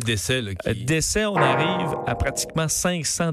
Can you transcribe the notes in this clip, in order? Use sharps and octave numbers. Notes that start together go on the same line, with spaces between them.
C#2 G2 A#2 D#3 F3 G#3